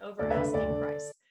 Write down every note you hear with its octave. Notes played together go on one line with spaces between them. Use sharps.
D2 A4 D5
B4 E5
D3
D2 A4 D5
D3